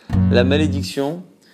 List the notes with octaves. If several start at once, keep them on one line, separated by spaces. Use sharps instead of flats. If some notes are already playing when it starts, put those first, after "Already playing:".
F#2 A#2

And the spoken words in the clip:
la malédiction